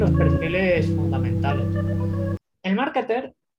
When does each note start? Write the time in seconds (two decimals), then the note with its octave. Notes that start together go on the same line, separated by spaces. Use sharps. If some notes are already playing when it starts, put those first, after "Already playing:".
Already playing: E2 C#3 E3
0.14 C#5
0.77 G2 E3
1.51 D5
1.76 D5
1.88 D5
2.00 B4
2.13 C#5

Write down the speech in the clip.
los perfiles fundamentales. El marketer